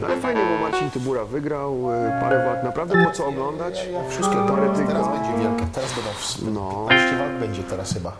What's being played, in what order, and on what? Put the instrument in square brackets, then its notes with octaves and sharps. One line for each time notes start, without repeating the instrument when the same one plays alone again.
[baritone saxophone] F2
E3
A2
F#4
[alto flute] F5
[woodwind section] B2 C#4
[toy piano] C5
[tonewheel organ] F3 G4 A6 [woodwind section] G#5 E6
[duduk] C3 [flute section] D5 A5
[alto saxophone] G3 [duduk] G#4 [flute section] G5 D6 D#6
[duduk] A3 [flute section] C#5 D#5 C#6
[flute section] D#5 C6
E4 G#5
[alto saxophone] A#3
[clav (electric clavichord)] C4 F4 G5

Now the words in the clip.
No, ale fajnie, bo Marcin Tybura wygrał, y, parę walk, naprawdę było co Tak Ja, oglądać. ja, ja, wszystkie. Parę teraz, tych teraz będzie wielka. Teraz będą No. 15 walk będzie teraz chyba.